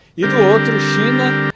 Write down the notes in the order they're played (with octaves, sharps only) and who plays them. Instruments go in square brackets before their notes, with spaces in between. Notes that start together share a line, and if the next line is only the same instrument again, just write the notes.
[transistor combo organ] D3 G3 C4 G4 A#4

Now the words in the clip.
e do outro China,